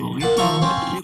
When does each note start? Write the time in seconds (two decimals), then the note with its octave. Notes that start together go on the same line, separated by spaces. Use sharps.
0.20 A#2 F#5 A5
0.38 F3 E5 A#5 C#6
0.62 C4 C#4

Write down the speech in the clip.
Oh gitu Yuk